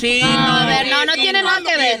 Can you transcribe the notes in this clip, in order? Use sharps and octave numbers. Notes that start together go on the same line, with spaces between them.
D#3 E3 A#3